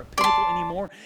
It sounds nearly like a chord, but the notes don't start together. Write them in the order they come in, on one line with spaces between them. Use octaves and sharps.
D5 C6 A5